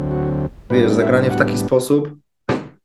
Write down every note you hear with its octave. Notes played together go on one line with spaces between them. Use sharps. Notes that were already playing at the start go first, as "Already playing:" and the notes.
Already playing: D2 D3 F#3 C4
F#4
A2 G3 B3 D4 B4
E4 E5
F#4 F#5